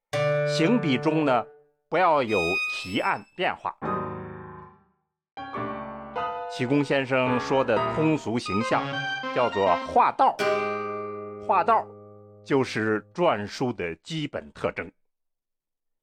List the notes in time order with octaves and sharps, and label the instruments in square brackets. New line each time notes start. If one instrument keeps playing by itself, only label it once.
[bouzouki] D3
[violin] D#6
E7
[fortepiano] D#2 G#2 F#3 G3 D#6
[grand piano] C#4 G5
C#2 A3 D4 G4 C#6 D6
B4 F5 A5 D#6 F#6
C#2 C#4 G#4 A4 B4 D6
C2 A#2 G4 E5 A#5 D#6
[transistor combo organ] D#6
C5
C#3
G5
C4
F5
A#5
C4
[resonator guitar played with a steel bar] G#2 G#3 G4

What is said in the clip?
行笔中呢。不要有提案变化。启功先生说的通俗形象叫做画道，画道就是篆书的基本特征。